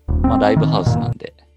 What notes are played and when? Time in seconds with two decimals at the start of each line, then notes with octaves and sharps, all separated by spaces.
0.08 D#1
0.24 C4
0.56 D#3
0.86 A#2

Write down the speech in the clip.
まあ、ライブハウスなんで、